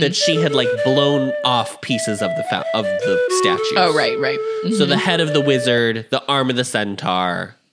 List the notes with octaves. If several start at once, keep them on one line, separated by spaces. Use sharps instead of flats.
D5
A4
A4
B4
D5
E5
E5
F#5
D5
E5
D5
B4
F#4
A4
A4
F#4
A4
D5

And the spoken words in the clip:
That she had like blown off pieces of the fou- of the statue. Oh, right, right. So the head of the wizard, the arm of the centaur,